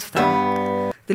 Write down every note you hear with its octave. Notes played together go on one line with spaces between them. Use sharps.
G2 G3 B3 E5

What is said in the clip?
staan. De